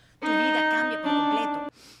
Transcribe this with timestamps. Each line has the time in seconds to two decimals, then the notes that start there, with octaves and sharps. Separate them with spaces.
0.23 D#4
1.04 D4